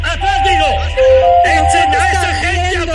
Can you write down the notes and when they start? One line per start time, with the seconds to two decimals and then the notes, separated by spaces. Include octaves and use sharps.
0.21 G5
0.97 C5
1.22 F5
1.47 G5